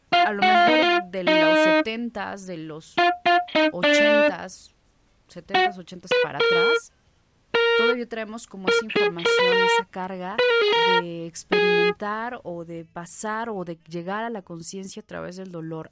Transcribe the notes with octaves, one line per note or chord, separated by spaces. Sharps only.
F4
F#4
F4
D#4
F4
D#4
F4
F4
D#4
D4
F#4
B4
A#4
A#4
A#4
G#4
A#4
B4
A#4
B4
A#4
G#4
A#4
G#4